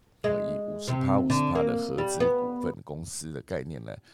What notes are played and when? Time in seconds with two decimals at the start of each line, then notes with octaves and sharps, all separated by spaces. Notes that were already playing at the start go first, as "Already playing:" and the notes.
0.24 G#3
0.88 C3
1.30 D3
1.55 A#3
1.98 G3
2.20 B3